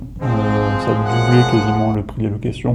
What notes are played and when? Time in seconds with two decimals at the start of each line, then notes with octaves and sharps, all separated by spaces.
0.21 F3 G#3 C4
1.05 F#2 F#5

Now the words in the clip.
euh, ça a doublé quasiment le prix de la location.